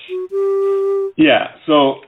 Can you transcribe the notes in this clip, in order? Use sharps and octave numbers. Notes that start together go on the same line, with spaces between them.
F#4
G4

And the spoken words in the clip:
yeah. So